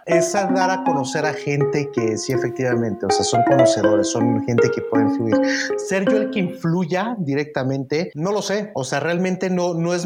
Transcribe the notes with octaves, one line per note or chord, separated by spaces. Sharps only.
F4 E5
G5
C4
A#5
C4 G#5
G#4
G#4
F4
F4
F4
G#4 G5
F5
E4 C#5
E5
E4 C5
C#4
G#4 A#4
C#4
C#4 C5
G#4
C4 C5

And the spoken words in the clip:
Es dar a conocer a gente que sí, efectivamente, o sea, son conocedores, son gente que puede influir. Ser yo el que influya directamente, no lo sé, o sea, realmente no, no es